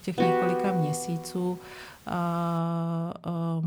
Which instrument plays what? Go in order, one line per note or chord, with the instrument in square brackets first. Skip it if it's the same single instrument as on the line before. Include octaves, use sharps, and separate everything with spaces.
[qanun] B3 F#4 G4